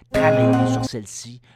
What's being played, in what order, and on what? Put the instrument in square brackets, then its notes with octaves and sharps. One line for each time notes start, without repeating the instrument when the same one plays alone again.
[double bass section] A#2 C4 [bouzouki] G#3 G#4
[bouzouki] F#5